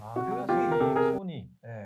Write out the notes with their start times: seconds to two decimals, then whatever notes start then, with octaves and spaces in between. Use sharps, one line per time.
0.16 C3 F#4
0.48 E2 F4 G4
0.71 A#4
0.80 C3 G4 A4
0.96 G#4 A#4